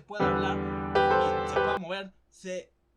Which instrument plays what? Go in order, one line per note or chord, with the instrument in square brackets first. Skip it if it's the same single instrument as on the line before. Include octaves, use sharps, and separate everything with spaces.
[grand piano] E2 D3 G3 G4 B4
G4 B4
A4 C5
G4 B4